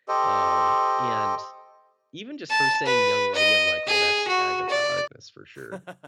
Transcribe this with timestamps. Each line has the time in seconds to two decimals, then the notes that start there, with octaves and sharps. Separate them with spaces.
0.08 G4 A4 C5 D#5
2.50 A5
2.86 B4
3.35 D#5
3.86 G#4
4.28 F#4
4.69 D5